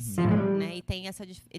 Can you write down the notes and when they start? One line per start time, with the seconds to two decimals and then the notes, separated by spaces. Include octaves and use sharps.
0.18 F3
0.24 A2
0.31 G#3
0.37 G3